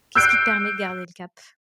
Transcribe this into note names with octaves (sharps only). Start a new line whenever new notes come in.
E6 F#6 G6 C7 D7